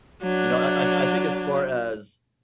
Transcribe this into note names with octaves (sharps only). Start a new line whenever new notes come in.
F#3 D4